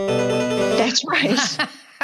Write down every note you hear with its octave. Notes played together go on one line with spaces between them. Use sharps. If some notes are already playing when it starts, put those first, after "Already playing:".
Already playing: G3
B2 A4
B4
B2 A4
B4
A4
G3 B4
A3 A4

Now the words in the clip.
That's right.